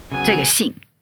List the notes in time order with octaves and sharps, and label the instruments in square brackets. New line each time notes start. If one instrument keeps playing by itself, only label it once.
[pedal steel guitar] C#3 F#3 B3 [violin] G#5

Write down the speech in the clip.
这个姓。